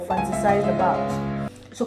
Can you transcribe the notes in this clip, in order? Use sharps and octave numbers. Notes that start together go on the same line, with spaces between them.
A5
C#2 G#5
C#2 E5
C#2 D#5
G#3 E5
C#3 C#5
G#3
C#2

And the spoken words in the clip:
fantasized about. So,